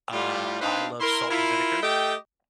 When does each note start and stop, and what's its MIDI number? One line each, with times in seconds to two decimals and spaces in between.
0.12 0.60 45
0.12 0.60 55
0.12 0.60 65
0.61 0.87 60
0.61 0.87 62
0.61 0.87 63
0.61 0.87 71
0.61 0.87 72
0.61 0.87 77
1.00 1.27 64
1.00 1.27 70
1.00 1.27 84
1.30 1.81 64
1.30 1.81 65
1.30 1.81 70
1.82 2.13 57
1.82 2.13 67
1.82 2.13 75
1.82 2.13 79